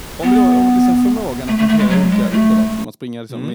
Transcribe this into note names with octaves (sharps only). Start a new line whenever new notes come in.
B3
A3
A3
A3
G#3
F#3
G#3
A3